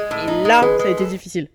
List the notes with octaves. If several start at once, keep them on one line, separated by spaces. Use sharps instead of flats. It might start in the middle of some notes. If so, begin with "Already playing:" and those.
Already playing: G#3
A2
D#4
G#3
G#3 G#4 B4
G#3
A4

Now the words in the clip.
Et là, ça a été difficile.